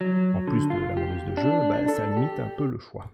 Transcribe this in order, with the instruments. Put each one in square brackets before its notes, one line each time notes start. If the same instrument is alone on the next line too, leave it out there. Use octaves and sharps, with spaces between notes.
[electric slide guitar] F#3
D3
F4
G4
D4
D4
A4
G4